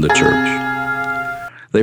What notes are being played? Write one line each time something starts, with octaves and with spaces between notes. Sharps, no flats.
C3 G#4 F5 A6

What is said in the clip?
the church. They